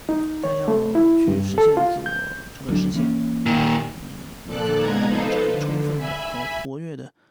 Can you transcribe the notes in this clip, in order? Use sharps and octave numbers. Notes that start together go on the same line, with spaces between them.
D#4
C#5
A3
E4
G2
A4
F4
G6
D2 F#3 D4
E3 A#3 C#4
A#2 D#3
A#2 F3 A4 D5 F#6
F3 G#3 B3 D#4 A#5 G#6
F3 D#4 F4 A4 B4 C5
D3
E5 G#5 B5